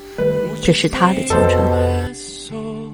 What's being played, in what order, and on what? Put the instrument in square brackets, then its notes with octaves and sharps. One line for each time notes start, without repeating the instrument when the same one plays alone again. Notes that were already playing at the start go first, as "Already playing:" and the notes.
[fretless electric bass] D#3 G3 A3 [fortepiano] B4
[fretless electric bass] F2 A#3 C4 [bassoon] B2 [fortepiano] A4 C5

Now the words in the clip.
这是他的青春。